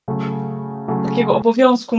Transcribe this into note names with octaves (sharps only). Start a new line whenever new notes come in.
C#3 F#3 A3
C#3 F#3 A3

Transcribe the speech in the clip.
takiego obowiązku